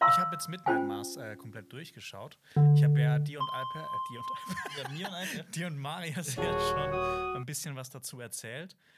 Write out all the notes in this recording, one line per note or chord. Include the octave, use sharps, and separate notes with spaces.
D5 F5 A#5 C6 E6
C#4 F4 C5 G5 G#5
D3
C6
D#1 F#4 G#4 C#5 A5
F#4 D#6